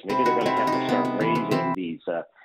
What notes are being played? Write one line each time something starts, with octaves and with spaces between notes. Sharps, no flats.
C3 C4 E4
A3 D#4 F#4
A3 C4 E4
C3
D#4
C3
B3
B3
E3
E3
E3 C4 E4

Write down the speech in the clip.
Maybe they're going to have to start raising these uh,